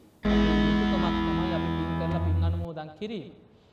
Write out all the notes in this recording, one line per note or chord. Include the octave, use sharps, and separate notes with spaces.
A1 E2 G#3 B3
F2